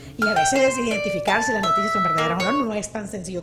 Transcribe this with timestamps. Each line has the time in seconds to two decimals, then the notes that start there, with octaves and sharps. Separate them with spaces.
0.22 F6
0.36 G5
0.55 C5
0.91 D5
1.28 A5
1.63 E5
2.18 A#3
2.40 C#5